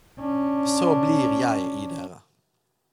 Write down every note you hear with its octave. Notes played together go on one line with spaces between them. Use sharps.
C#4 D4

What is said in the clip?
så blir jeg i dere.